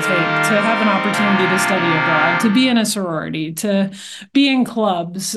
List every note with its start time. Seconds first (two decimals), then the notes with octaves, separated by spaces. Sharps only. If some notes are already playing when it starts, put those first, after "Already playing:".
Already playing: D#3 G3 A#3 F4 A4
0.48 G3 C4 D#4 G4 A#4
1.11 C3 F3 A#3 D4 F4
1.74 C3 F3 A#3 D4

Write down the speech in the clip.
take, to have an opportunity to study abroad, to be in a sorority, to be in clubs.